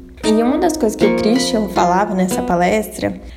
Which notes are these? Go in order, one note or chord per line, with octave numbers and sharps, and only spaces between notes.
D#4 D6
F3 A#3 C#6
B5
F4
B3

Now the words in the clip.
E uma das coisas que o Christian falava nessa palestra